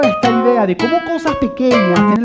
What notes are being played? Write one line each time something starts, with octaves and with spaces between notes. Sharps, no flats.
D#5
C4 F#4
E4
C#5
E4 C5 D5
G#3